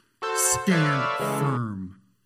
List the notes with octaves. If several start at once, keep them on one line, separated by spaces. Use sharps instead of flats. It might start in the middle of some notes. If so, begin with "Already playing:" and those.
F#4 A4 C5
A4 B4 C#5 D5 E5 F5
C#3 E3 G#3 A4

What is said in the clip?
stand firm.